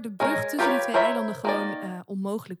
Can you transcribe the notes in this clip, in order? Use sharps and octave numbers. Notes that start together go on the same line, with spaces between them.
G#3 A#4 C#5
F4 G4 A#4 B4 C#5
A#4 C5 C#5 E5 B5
D#3 A#3 D5